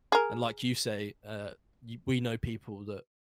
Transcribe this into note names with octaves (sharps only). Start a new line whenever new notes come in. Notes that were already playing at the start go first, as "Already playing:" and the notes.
G#4 A#4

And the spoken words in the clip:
And like you say, uh, we know people that